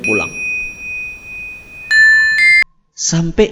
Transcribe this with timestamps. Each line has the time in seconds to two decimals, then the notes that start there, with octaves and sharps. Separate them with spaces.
0.04 D#7
1.91 A6
2.38 C7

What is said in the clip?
pulang. Sampai